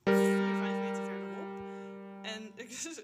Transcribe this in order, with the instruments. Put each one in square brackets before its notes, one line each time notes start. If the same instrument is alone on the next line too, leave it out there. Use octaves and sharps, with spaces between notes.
[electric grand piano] G3 A#4